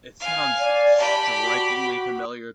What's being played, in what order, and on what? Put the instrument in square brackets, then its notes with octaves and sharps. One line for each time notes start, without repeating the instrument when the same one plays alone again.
[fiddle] F5 G#5
[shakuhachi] D5
[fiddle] G4 B5 [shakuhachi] A5
[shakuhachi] F#4